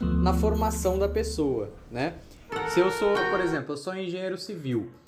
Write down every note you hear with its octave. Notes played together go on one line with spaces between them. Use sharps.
D2 F3 A3 B3
A4 A#4 F#5
F#4 G5